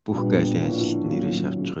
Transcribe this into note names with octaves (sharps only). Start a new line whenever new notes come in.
A#2 G3 B3 D4 F4
A2 F3 A#3 D4 F4
D#3 F#3 A#3 C#4 F4
C#3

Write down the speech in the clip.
бүх гайлын ажилд нэрээ шавчих